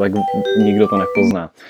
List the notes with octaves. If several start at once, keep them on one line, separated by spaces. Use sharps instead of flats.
G5
B4
G4
F#5
D6
B4
A#3